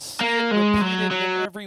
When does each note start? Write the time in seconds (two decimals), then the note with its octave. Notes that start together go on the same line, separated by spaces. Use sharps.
0.21 A#3
0.51 G#3
0.81 F#3
1.11 F#3